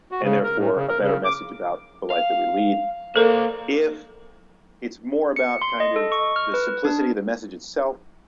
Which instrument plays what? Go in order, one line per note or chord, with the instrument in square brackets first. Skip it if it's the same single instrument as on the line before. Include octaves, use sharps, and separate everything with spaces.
[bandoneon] F#4
C#3
A#4
A2
C#3
A#4
C#3
D6
[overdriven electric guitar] F5
[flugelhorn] A#3 [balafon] A4 A#4 [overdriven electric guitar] C5 D5
[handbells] C#7
C6
D#5
A4
C#6
F6
B4
D4